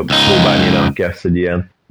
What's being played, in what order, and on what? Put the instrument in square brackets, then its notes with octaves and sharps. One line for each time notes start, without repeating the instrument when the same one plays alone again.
[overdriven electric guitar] C#2 D#4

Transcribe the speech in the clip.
próbál nyilván a Kers egy ilyen